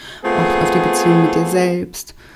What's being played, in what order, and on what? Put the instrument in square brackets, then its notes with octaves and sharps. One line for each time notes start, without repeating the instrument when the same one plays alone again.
[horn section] A3 B3 C4 F4 G#4